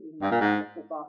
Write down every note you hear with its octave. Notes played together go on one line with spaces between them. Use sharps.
G2
A#2
G#2